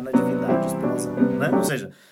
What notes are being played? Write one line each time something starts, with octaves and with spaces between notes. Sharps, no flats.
C3 F#3 B3 D4
E3 G3 C4 E4 G4
B2 G3 B3 D4 F#4
C3 G3 B3
C3 F#3 A3 D4 G4